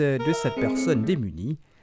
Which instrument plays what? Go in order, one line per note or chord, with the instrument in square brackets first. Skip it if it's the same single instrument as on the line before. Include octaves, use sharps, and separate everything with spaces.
[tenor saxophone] A#4
[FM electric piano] E5
[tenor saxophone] G#3 [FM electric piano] C4 C#7
[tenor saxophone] A2
[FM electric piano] G#3